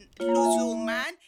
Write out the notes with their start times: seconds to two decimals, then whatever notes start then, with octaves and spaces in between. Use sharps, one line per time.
0.20 A#3 F4 C#5
0.29 A#5
0.37 G#5
0.46 E5
0.54 A#3 E4